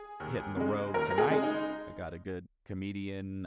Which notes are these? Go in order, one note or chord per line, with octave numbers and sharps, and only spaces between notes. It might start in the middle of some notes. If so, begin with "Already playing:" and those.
Already playing: G#4
D#2
C#3 G#3
D#2 A#4
A#4
G#4
C#3 G#3
D#4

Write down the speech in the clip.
hitting the road tonight. I got a good comedian.